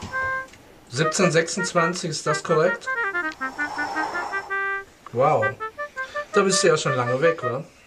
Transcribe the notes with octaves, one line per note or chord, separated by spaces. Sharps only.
C5
D#5
D5
A#4
A#4
A4
G4
A4
A#4
C5
A#4
G4
F4
D#4
C4
D4
D4
D#4
F4
G4
G4
G4
A4
D5
C5
D5
D#5
D5
D5
D5
D5
D#5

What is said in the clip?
1726, ist das korrekt? Wow. Da bist du ja schon lange weg, wa?